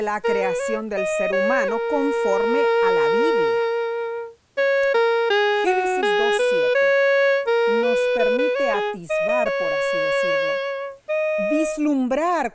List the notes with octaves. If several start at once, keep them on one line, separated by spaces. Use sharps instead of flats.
A#4
B4
C#5
D#5
C#5
A#4
C#5
A#4
G#4
F#4
G#4
B4
C#5
A#4
B4
B4
B4
C#5
G#4
D#5
D#5
C#5
D#5